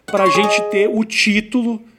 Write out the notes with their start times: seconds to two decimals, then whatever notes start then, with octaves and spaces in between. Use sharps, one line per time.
0.08 F#5
0.17 C#5
0.26 C6
0.35 G#4
0.43 D#5